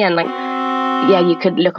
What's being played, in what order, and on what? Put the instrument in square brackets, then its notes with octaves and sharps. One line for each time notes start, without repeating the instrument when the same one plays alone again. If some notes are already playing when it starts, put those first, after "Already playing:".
[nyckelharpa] C4 F#4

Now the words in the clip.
and like yeah, you could look